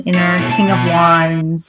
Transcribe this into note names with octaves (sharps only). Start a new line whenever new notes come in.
E4 C#5
B2 A3
A5
B2
E4 B4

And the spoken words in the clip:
inner King of Wands,